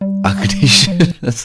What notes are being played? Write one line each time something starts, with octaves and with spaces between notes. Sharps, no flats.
G3
G3
F3